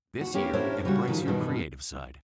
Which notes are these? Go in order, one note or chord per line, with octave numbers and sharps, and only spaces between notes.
D#2 F#4
A#3 C#4 G4 A#4 B4
D4 E4 A#4 C5 C#5
C#3 G3 F#4
D#3 F3 E4
E2 G2 B2 D#3